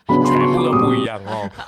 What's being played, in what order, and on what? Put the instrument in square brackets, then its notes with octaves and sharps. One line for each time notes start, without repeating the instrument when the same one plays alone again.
[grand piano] C#3 F#3 B3 D4 B5
C6
C#6
D6
A#2 G3 C4 D#6